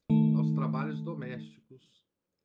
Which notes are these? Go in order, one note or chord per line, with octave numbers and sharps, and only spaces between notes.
D#3 A3